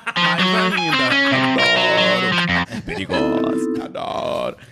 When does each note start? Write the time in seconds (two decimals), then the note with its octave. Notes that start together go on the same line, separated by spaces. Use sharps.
0.18 F3
0.40 F#3
0.78 G#5
0.93 C4
1.12 C#4
1.31 C3
1.60 A#4
1.77 F#3
1.98 F#3
2.32 F3
2.49 F2
3.13 B3 C4 D#4 E4 F#4 A4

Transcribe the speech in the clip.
Mais ainda. Adoro. É perigosa. Adoro.